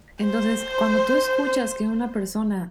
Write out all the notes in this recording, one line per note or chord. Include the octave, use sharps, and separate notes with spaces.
C5